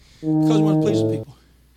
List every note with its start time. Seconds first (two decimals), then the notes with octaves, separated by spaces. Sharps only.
0.23 D#3
0.84 A2